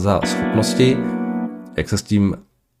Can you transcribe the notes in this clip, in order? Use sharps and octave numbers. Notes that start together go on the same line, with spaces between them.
F#3 A#3 B3 D4 E4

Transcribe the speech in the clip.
za schopnosti jak se s tím